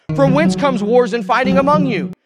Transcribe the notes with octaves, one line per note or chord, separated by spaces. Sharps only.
D#3
F#3
F#3
G3
F#3
D#3
F#3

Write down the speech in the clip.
From whence comes wars and fighting among you?